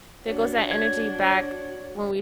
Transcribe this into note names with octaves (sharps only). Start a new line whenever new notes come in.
D4 F#4 C#5
G#6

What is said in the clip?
there goes that energy back when we